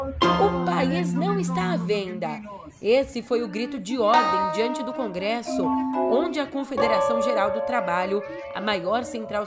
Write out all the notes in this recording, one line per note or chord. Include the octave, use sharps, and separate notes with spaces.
F3 F4 C6
D#4
C4 D#5 F5
A5 C#6
F#4 C5 E5 G#5 B5
C#5 D5 A5